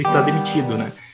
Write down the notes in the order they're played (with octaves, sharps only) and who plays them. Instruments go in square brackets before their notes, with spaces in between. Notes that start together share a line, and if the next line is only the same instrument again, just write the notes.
[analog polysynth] D#3 G3 B3 [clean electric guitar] G4